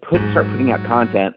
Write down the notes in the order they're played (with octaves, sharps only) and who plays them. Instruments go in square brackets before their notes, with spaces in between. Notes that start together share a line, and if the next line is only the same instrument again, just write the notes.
[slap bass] G#2 [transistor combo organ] F#3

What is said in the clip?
put start putting out content